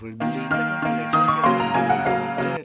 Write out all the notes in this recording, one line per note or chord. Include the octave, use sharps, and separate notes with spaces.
D#3 A#3
D#3 A#3 F6
D#3 A#3
D#3 A#3 D#6
C#6
C#3 F#3 A#3 C6
A#5
C#3 F#3 A#3 G#5
F#5
C#3 F#3 A#3 F5
C#3 F#3 A#3